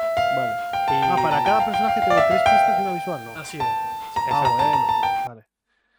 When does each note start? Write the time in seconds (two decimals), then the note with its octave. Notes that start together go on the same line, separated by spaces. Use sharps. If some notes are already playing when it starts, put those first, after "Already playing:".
Already playing: E5
0.17 F5
0.73 G5
0.88 A5
1.02 G5
1.17 A#5
1.31 A5
1.46 G5
1.60 F5
1.74 G5
1.88 F5
2.02 F5
2.10 D5
2.17 E5
2.31 F5
2.46 G5
3.60 A5
4.16 A#5
4.31 A5
4.45 A#5
4.59 A5
4.73 A#5
4.89 A5
5.03 G5